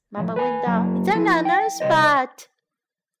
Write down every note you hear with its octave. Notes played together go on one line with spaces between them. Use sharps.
A2 C#3 F3
B4 G#5
F#2 F#3 A#3
F3 E4
G5
C2 C#3 C5 D#5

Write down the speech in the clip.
妈妈问道：“你在哪呢，Spot？”